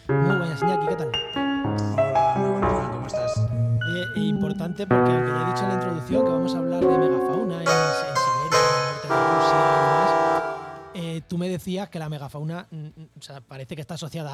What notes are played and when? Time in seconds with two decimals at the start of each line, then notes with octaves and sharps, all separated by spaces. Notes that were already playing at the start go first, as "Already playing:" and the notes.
0.09 C#3
0.30 F6
0.62 G#4
0.87 A#4
1.14 F7
1.36 C#4
1.64 G#2
1.98 E5
2.15 G#5
2.36 G3
2.62 B1
3.13 D#5
3.36 A2
3.53 A#2
3.81 F#6
4.16 G#3
4.36 G3
4.91 B2
6.11 C4 A4 C5
6.81 C#4 F#4 C5 C#5
7.66 C#4 B4 D#5 F#5
8.16 C5 C6
8.52 A4 B4 C5 D#5 G5 G#5
9.10 D3 E3 E4 G4 A#4